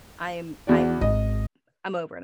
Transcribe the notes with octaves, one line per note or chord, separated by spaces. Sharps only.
E2 F#4 D5
G#1 D#5